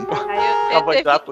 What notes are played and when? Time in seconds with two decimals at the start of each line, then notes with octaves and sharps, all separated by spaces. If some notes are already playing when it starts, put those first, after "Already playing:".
Already playing: F#4 G4
0.09 G#4
0.36 G#4 A#4